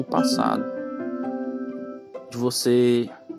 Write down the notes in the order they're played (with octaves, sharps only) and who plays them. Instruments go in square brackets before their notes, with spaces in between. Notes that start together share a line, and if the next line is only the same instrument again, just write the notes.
[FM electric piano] B3 C4 C5 D5 E6 G6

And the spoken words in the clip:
o passado. De você